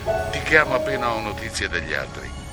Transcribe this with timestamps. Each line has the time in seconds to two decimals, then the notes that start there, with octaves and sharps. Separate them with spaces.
0.05 G#4 A4 E5 F#5
0.65 D#4 D5 A#5
0.93 G#4 G#5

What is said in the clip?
Ti chiamo appena ho notizie degli altri.